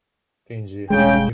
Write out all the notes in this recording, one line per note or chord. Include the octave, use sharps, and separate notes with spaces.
E1 C#3 G3 G#3 G5